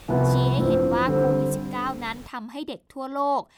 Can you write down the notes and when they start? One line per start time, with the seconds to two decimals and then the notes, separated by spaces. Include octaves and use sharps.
0.08 C2 C3 F3 B3 F4
0.58 A1 G2 F3 C4
1.07 D3 G3 C4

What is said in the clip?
ชี้ให้เห็นว่าโควิด -19 นั้นทำให้เด็กทั่วโลก